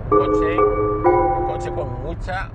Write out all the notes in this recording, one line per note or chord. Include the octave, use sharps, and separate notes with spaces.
D#4 G#4 C5
D#4 G#4 C5
F4 C5 G5